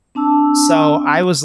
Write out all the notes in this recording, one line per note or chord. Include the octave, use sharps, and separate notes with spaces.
C4 D4 A5 E6